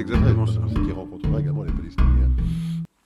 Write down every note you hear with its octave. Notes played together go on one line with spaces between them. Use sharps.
F2 A2
D4
D3
C#4
B1
E3